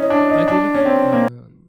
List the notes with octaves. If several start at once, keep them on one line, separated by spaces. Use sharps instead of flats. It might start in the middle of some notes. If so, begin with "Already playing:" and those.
Already playing: C#4 D#4 E4
D4
D#4
D4
C#4
C4
A#3